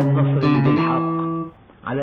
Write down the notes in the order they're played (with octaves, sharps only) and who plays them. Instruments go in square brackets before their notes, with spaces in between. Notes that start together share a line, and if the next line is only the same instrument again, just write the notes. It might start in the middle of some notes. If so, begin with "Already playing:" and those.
Already playing: [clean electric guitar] C#3
D3
C#3
D3
E3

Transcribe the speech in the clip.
النصر للحق على